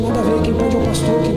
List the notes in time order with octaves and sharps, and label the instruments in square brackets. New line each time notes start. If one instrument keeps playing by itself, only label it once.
[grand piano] G#2 C#4 C#5
F3 D#4 D#5
A#3 A#4
C4 C#4 C5
G#2
C#4 C#5
F3
D#4 D#5
A#3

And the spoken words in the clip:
nada a ver, quem perde é o pastor, quem